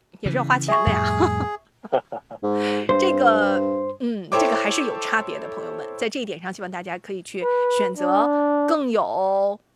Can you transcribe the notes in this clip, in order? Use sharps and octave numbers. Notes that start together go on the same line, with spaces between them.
C#3 E3
G#4 E5 C#6
F2 A2 G3
G#2
G2 C5
E4 A4 C5 C#5 G5 D6
B4
D4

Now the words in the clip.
也是要花钱的呀。这个，嗯，这个还是有差别的，朋友们，在这一点上，希望大家可以去选择更有